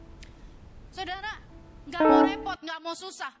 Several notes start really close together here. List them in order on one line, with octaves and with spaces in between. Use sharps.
D#4 A4 C#4